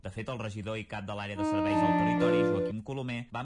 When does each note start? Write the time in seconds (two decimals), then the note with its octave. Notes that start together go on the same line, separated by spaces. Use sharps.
1.38 D#4
1.70 F3 D4 A5
2.19 F4 B4